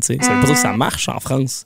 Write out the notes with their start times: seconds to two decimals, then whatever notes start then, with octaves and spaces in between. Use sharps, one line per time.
0.21 B3